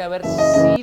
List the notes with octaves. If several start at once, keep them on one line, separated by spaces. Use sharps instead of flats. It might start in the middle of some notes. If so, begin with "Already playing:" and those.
F#1 F#2 C#3 E3 E5
D#5
C#3 E3 D#5